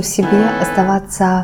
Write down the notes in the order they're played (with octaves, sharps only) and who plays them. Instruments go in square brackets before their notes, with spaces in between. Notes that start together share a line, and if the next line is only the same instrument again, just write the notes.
[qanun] D#3 E4 [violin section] B3 C#4 [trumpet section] A4 B4 G#5